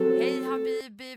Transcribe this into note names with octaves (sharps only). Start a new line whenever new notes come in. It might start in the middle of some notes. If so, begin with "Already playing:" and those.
Already playing: F#3 C4 A4